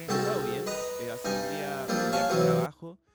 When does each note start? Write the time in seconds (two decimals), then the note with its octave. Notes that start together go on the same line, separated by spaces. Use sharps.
0.09 C2 G#2 C4 F#4 A4
0.66 B4 D#5 A#5
1.25 G2 D#4 G#5
1.88 F3 G3 A#3 C4 D4
2.12 C#5 F5 G#5 A5
2.29 C3 E3 F#3 C4